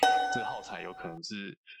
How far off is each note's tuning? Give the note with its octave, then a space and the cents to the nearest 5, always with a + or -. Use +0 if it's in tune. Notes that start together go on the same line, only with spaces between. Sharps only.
F#5 +30